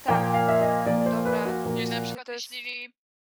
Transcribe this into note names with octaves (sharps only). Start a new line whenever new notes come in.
A#2 F3 A#3 G5
F5
E5
D#5
A#2 F3 A#3 D5
C5
B4
F#4
A#2 F3 A#3